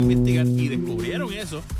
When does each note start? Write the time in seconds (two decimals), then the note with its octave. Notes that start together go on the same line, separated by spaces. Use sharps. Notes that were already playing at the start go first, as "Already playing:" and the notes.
Already playing: B2
0.76 F3